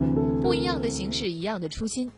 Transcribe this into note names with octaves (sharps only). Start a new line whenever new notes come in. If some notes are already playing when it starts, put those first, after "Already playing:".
Already playing: D2 C3 E3
A4
A#4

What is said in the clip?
不一样的形式，一样的初心。